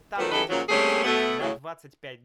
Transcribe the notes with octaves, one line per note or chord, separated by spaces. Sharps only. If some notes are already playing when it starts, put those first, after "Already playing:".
D#3 F3 F#3 A3 B3
C#3 E3 D#4 G4 A4 B4
A#2 C#3 F3 F#3
G3 A3 A#3 C4 C#4 G#4
B2 A3 B3
A2 C#3 F#3